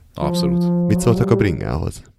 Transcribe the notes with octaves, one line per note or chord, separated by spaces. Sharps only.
F3
F#3
G3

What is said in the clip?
Abszolút. Mit szóltak a bringához?